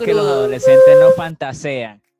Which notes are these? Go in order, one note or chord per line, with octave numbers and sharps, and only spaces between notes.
G#4
C5